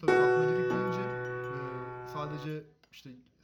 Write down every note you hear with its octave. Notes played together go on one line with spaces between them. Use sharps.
B2 F#4
B2